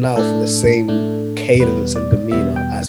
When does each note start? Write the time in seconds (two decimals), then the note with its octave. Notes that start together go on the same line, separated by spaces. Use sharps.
0.16 A2 A3 D4 A4
0.88 A2 A3 D4
1.59 E2 B2 G3 B3 B4
1.96 D5
2.31 E2 B2 G3 B3 E5
2.56 G5